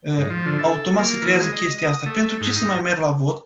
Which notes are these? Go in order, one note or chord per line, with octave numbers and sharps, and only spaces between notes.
G#2
F3
D3
A4
A#3
E3
G#3
D#5
D#6
A3
G#2
D#4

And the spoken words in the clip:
automat se creează chestia asta. Pentru ce să mai merg la vot?